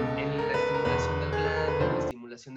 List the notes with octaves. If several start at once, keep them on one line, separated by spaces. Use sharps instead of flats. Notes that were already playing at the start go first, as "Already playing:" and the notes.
Already playing: C#2 B2 A4
A#4
B4
A#4
E2 B2 B4
G#4
A4
A#4
B4
D#2 D3 F3 C5